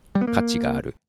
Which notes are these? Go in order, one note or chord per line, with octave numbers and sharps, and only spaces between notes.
G3
B3
A#3